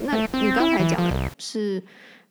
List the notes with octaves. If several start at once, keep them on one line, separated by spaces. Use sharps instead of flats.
A3
C4
E4
E3
F3
C2